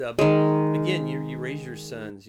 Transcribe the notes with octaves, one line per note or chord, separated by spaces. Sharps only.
D#3 G#3